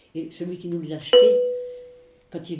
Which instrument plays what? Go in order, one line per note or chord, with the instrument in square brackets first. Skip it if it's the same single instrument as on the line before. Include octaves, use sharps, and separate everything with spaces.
[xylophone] B4